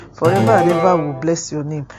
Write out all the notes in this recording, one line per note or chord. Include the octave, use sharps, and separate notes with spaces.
C3
A2
C4
F3
E3